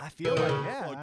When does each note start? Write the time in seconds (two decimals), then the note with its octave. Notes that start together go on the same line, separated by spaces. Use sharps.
0.25 E3
0.37 D#3
0.49 C#3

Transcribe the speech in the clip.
I feel like yeah.